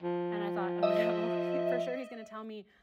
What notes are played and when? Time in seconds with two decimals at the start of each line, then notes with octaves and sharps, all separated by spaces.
0.03 F3
0.83 D#5 E5